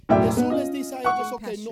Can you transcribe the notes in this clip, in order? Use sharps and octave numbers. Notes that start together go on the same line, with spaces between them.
E1 F#2 A2 D5 E5 G5
B3
C#4 F4 D#5
F#5 C#6